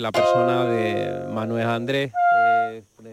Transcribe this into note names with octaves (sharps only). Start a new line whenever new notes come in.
F4 C5 D#5
F5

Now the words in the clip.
la persona de Manuel Andrés, eh,